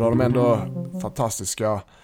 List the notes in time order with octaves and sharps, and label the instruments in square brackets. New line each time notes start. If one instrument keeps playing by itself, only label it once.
[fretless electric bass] A2 [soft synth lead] F4
[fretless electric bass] A#2 [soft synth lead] D#4
[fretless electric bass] A2 [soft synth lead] F4
[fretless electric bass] C3
[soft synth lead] C#4
F#3
F3
F#3